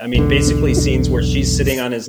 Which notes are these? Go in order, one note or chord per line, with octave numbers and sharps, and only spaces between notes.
B1 E2 D3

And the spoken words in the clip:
I mean, basically scenes where she's sitting on his